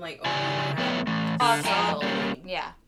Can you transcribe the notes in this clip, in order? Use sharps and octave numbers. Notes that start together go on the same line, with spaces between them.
C#3 E4 G4 D5 G#5
A2 F3 A3 B3 B4 C#5
E3 A3
D3
F2 F3 G5 G#5 A#5
G3 A#3 C#4